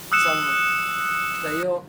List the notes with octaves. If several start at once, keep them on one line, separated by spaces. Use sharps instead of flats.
D#6 E6 F#6 C#7 E7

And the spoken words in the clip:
тем самым даем